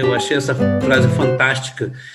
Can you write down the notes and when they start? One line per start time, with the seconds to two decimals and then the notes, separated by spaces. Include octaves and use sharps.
0.02 D4 G4
0.17 G#5
0.58 G2 B3 D5
0.81 D#2 C4 C5
0.96 G#2 E3
1.20 F#4 C5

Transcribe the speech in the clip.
Eu achei essa frase fantástica.